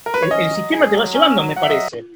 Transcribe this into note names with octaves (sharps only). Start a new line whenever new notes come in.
A#4
B4
C#5
C#4 D#5
F#3
G#4
F#3
C#4
F#3
F#3 F#5
E5
D#5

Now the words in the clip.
El, sistema te va llevando, me parece.